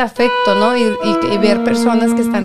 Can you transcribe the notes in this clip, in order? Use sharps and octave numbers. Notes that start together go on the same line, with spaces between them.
B4
E4
A#3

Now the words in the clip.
afecto, ¿no? Y, ver personas que están